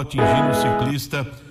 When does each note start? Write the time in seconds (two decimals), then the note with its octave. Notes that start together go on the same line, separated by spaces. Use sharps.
0.18 G#3 B3 E4 G#4 B4